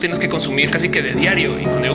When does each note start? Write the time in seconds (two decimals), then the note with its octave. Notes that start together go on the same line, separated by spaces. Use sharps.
0.11 D2 C#3 F#3 A3 D5
0.62 D2 C#3 F#3 A3
1.14 D2 C#3 F#3 A3
1.64 D2 C#3 F#3 A3 D#5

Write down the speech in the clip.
tienes que consumir casi que de diario. Y cuando digo